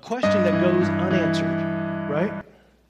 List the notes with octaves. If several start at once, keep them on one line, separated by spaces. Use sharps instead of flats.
G2 D#5
E3
G2
E3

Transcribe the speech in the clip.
question that goes unanswered, right?